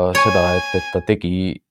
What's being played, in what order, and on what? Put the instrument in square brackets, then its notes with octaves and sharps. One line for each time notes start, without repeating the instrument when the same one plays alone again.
[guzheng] C#5 [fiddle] G#5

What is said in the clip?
seda, et, et ta tegi